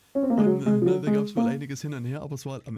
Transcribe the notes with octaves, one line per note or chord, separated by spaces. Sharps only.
C#4
C4
A#3
G#3
F#3
G#3
F3
F#3
G#3
A#3